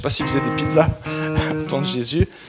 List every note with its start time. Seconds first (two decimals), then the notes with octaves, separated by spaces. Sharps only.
0.21 D#3 C4 D#4
1.06 D#3
1.66 F#3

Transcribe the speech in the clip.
pas s'il faisait des pizzas en temps de Jésus,